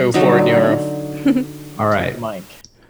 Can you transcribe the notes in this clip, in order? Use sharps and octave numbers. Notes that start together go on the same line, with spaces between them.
D3 F#3 D#4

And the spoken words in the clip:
Go for it, Neuro. life? All right. Mike.